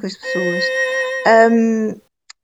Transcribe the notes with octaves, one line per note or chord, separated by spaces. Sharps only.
C5 A#6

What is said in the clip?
com as pessoas. Um,